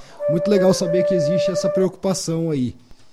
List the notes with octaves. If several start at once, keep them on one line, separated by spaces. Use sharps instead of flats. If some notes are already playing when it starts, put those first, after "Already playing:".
D5
D5
C#5
C5
D5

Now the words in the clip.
Muito legal saber que existe essa preocupação aí.